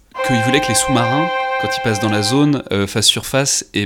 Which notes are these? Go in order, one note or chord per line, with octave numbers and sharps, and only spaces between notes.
C5 G5